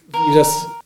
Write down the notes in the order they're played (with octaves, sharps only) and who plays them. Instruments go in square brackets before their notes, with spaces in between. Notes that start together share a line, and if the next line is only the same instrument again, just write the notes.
[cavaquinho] A#4